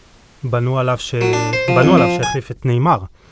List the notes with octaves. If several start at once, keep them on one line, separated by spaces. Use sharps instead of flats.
F#3
D4
C5
F3
F2
F3
G#5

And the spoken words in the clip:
בנו עליו, ש... בנו עליו שיחליף את ניימר.